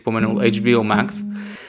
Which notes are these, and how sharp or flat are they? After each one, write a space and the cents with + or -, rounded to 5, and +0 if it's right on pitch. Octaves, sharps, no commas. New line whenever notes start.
G#3 -45
G#3 -20